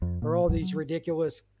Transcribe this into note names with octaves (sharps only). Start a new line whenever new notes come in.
F2
A#2
G1 D#2 G#2 F#3
F#3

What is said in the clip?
are all these ridiculous